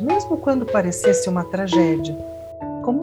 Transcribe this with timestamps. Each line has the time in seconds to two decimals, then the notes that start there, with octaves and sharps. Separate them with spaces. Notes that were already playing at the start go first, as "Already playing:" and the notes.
0.10 G#5
0.68 C5
1.04 B4
1.73 E4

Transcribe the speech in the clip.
mesmo quando parecesse uma tragédia, como